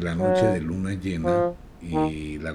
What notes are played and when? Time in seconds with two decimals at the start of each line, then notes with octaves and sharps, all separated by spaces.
0.20 F#3
1.25 F3
1.94 D#3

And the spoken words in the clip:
la noche de luna llena y la